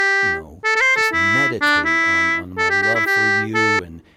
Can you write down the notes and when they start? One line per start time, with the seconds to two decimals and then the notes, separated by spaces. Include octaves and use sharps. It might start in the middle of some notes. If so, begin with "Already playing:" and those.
Already playing: G4
0.65 A4
0.76 A4
0.81 C5
0.97 A4
1.13 E4
1.62 D4
1.85 E4
2.58 A4
2.70 G4
2.83 G4
2.95 E4
3.07 G4
3.55 A4